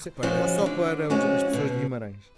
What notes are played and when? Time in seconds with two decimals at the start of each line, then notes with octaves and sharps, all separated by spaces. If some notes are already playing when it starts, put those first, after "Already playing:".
0.23 F3 G#3 C#4 F#4
0.66 D3
1.10 F3 G#3 C#4 F#4
1.53 B2